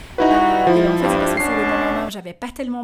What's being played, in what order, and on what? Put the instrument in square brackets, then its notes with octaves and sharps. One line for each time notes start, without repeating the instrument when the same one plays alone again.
[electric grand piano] D#4 E4 B4 [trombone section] F#4
[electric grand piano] F3 E4
[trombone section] G2
[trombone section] B2 C#4 D4 [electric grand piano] C7